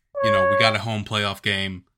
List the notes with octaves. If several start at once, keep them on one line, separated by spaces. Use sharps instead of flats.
C#5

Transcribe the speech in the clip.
you know, we got a home playoff game.